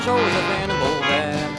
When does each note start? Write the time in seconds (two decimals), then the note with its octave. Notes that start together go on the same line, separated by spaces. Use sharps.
0.15 F3 G#3
0.69 B4
1.01 C#4 F4 G#4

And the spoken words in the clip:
Joséphine Beauvais